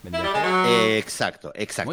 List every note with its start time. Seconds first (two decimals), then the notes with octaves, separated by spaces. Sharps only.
0.13 E4
0.24 G3
0.34 G#3
0.44 F#3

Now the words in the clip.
Vendría a ser. Eh, exacto, exacto.